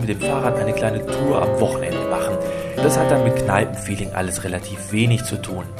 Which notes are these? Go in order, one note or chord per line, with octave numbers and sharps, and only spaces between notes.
C#3 G3 A#3 E5
C3 F3 G#3
E3 G#3 C#5
C3 G3 A#3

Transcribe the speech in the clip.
mit dem Fahrrad eine kleine Tour am Wochenende machen. Das hat dann mit Kneipenfeeling alles relativ wenig zu tun.